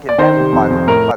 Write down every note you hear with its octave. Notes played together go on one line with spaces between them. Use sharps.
D5
D#3 C5
C3
F2
F2
A2 A#4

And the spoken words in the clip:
condemned by the, by